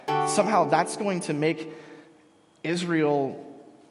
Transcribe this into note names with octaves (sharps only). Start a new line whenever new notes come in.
D3 F#4 G4 A4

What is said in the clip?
Somehow that's going to make Israel